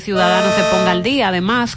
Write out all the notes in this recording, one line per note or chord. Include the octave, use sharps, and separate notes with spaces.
A3 D#5